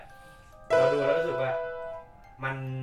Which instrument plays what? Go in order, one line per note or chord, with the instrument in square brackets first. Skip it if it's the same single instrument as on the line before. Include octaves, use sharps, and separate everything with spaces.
[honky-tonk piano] B4 E5